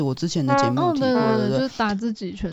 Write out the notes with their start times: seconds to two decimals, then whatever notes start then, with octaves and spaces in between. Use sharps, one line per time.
0.49 C#4
1.15 A3